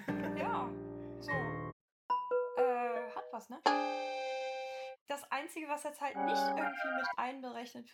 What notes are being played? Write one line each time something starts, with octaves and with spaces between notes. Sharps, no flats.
A#1 G3 D4
D#1 C6 C#6 A#6
B5
B4
B4
D#5
D4 G#4 C5 G5
G3 C#4 G#4 F#5
F5 G5
D#5
B5 C#6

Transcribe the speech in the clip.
Ja, so. Äh, hat was, ne? Das Einzige, was jetzt halt nicht irgendwie mit einberechnet